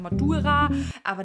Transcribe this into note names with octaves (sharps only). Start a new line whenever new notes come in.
E2 B2 G3
D4
C#4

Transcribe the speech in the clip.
Matura, aber